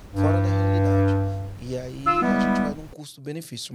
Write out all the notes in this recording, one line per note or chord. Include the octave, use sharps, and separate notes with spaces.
G2
F4 E6
G3 G#3 B3 E4